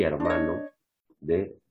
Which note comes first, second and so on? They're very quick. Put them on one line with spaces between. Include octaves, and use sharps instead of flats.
D4 D#5 C#5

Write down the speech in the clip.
hermano de